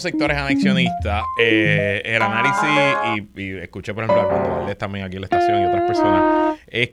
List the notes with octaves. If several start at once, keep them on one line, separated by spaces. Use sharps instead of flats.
D#4
B1
C#4
G3
F3
F5
E2
C6
A#4
E4
D#3
D#5
G3
F5
G#3
C#5
D#5
F#3 D5 B5
D2 C3
F4
D#4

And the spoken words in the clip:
sectores anexionistas. Eh, el análisis, y, escuché por ejemplo a Armando Valdés también aquí en la estación y otras personas, es